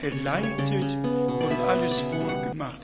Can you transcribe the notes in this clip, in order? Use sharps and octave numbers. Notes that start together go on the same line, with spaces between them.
D5
C#3 C#5
C#5
G3
C#5
C#3 D5
C#3
B3
B2
D5
B3 E5
B2
D5
C#3 E5
F#5
G3
F#5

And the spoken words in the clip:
geleitet und alles wohl gemacht